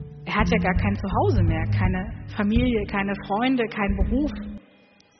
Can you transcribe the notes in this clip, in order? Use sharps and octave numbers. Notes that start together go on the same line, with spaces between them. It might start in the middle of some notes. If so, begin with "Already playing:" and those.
Already playing: D3
F2
G2
G#2
G2
G#2
D3
D3
G3
G#3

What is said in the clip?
Er hat ja gar kein Zuhause mehr, keine Familie, keine Freunde, keinen Beruf.